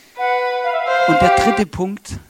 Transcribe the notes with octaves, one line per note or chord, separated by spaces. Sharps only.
B4 F#5
F5
E5
F5
C5
G4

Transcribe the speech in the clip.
Und der dritte Punkt